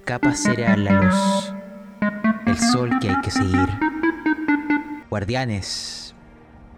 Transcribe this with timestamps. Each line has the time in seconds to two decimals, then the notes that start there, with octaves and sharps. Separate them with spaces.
0.23 D4
0.45 G#3
0.67 G3
0.90 G3
1.02 F#3
1.13 G3
2.02 G#3
2.24 A3
2.47 A#3
2.62 A#3
2.69 B3
2.91 C4
3.09 C4
3.14 C#4
3.36 C4
3.54 C4
3.58 C#4
3.81 D#4
4.03 E4
4.26 D#4
4.48 D4
4.70 D4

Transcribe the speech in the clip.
capas serán la luz, el sol que hay que seguir. Guardianes,